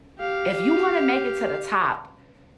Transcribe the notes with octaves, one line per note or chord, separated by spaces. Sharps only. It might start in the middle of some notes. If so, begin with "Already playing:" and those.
G4 F5